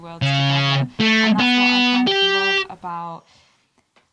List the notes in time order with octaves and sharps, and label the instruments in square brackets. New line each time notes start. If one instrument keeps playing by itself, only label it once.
[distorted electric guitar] C#3
A3
B3
G4